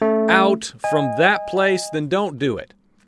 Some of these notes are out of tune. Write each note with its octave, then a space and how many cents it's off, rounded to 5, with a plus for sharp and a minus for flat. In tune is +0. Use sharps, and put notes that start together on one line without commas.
A3 +0 C#4 +0
D#5 +0 G#5 -25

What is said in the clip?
out from that place, then don't do it.